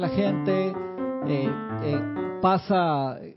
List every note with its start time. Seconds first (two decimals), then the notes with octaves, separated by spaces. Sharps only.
0.02 C4
0.26 D3
0.50 G4
0.74 F#3
0.98 C4
1.22 D3
1.45 A3
1.69 A2
1.93 D4
2.16 F#3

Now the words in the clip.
la gente, eh, eh, pasa,